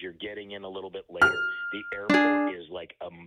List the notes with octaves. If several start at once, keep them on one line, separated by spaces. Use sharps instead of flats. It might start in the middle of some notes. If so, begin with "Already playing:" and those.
F6
D4 G#4